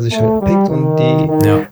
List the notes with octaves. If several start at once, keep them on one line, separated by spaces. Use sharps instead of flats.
A3
G3
D#3
D#3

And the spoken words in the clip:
sich halt pickt und die Ja.